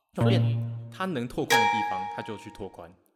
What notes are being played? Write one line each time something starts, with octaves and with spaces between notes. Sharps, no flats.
A#2
A#4 G#5 A#5 A#6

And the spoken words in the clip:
所以它能拓宽的地方，它就去拓宽。